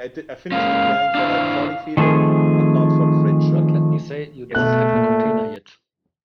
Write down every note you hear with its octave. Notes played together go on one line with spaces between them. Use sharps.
G#3 A#3 C#4 F5
D4 E4 C5
D#3 F3 A3 C4 G#4
B2 A3 F#6
A#2